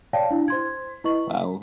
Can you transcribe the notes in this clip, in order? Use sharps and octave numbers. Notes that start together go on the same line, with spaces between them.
C#5 D5 F5 G5 A5
D4 E4
C5 C6 G#6
E4 B4 D#5 C#6 F#7